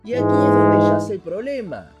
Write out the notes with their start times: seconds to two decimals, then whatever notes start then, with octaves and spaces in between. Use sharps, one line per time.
0.13 G#2 E3 G#3